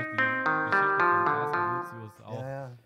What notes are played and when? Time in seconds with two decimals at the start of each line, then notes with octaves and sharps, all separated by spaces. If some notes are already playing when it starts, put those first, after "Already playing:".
Already playing: D#4
0.18 C4
0.46 D#3
0.72 G3
1.00 F3
1.26 D3
1.53 F3